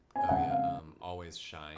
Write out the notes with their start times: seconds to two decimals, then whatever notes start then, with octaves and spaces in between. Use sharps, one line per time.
0.16 G#5
0.29 F2 C#3 G#3 C4 F#5
0.50 F5